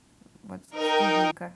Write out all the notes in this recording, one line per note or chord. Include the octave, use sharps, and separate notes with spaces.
D#4 A#4 D#5 G5